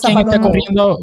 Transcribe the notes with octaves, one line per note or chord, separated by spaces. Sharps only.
A#3
E3
G#3
A3